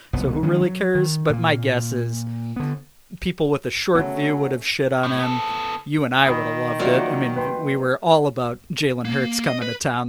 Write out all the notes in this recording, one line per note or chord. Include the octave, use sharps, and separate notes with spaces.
E1 C2 B3
D#3 F#3 G#3 C#4
F#3
D#3
A#2 A#3
D3 B3
C#3 F#3 A3 B3 C#4
A2
B3 A4
D#3 B5 D#6
F#3 A#3 F4 D5 E5
B4 G5 C6
A#3
D#5
B4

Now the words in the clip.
So who really cares? But my guess is people with a short view would have shit on him. You and I would have loved it. I mean, we were all about Jalen Hurts coming to town.